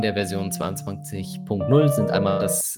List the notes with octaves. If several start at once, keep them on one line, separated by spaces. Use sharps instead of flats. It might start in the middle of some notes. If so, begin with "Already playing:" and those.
Already playing: A#2 F5
F3
D3
F#3
D3 D5
D#5
D5
A#4
F3
B4
D5
D#5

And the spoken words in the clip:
der Version 22.0 sind einmal, dass